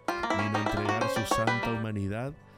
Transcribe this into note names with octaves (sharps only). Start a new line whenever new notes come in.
G3 F4
A#3
E4
C#4
G3 D#4
E4
G3
F4
A#3 F#4
C#4 C5
G3 D5
G3 C#5
G3 B4
A#3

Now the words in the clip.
Vino a entregar su santa humanidad